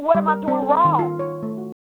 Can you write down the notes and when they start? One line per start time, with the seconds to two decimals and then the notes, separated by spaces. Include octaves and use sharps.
0.15 G3
0.28 A#4
0.48 C4
0.62 A4
0.85 D#3
0.99 F4
1.19 C#5
1.43 A3
1.58 F#4